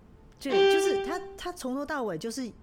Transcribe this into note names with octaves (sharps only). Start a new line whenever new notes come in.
G4